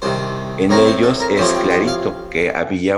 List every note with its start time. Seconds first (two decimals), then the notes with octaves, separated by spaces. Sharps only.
0.02 C2 C3 D#3 C5
0.69 A2 A3 C4 A#4
0.87 C5
1.03 A4
1.20 A#4
1.37 A1 A2 F3 C4 C5
1.55 G5
1.71 G5
1.88 F5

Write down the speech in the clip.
En ellos es clarito que había